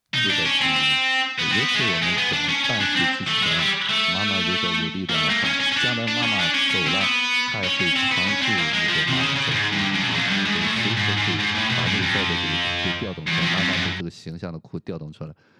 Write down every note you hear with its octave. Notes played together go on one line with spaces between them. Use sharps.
D#4
D4
C#4
C4
C4
B3
C4
B3
G#3
A3
G#3
B3
D4
C#4
C#4
D4
C4
A3
G#3
F#3
G3
A3
A#3
A3
A#3
C#4
C#4
C#4
D4
D4
C#4
D4
C#4
C#4
C4
B3
C#4
C#4
C4
B3
C#4
C4
A#3
G#3
F3
C3
C#3
C#3
G#2
G2
F#2
E2
F2
G2
G#2
A2
A#2
G#2
G#2
G#2
A2
B2
F#2
F2
E2
F2
F2
F#2